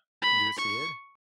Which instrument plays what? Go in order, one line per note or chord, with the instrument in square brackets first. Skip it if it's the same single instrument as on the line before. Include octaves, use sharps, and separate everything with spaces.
[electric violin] B5
C#6